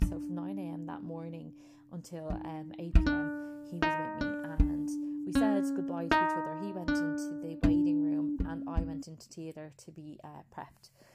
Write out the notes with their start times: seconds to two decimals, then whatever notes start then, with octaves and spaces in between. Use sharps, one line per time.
0.02 D4
2.30 D#4
2.95 D#4
3.06 D4
3.82 D#4
4.21 D4
4.60 D4
5.35 C#4
6.11 D#4
6.88 D4
7.63 D4
8.40 C#4
8.77 C#4